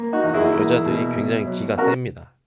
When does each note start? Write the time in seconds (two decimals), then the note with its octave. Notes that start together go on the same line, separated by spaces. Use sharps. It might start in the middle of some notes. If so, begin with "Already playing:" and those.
Already playing: A#3
0.13 D#4 F#4
0.23 E2
0.34 E4 G#4
0.54 A#3
0.85 B2
1.16 B3
1.47 F#3
1.78 C#3 F#4 A#4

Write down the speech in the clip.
그 여자들이 굉장히 기가 셉니다.